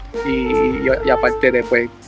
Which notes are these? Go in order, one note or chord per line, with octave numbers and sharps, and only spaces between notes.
A#4
A4
A#4
A4
A#4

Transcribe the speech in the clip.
Y, y- y aparte de, pues,